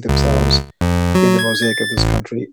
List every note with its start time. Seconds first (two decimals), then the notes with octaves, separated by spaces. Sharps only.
0.09 C#2
0.81 F2
1.15 F#3
1.39 G#6
1.62 A6
1.97 A1